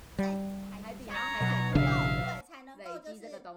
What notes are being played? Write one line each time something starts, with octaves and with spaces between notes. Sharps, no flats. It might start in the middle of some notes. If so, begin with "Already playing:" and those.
G3
C#5 A#5
B2 F#3
A1 C#3 D4 E5 F5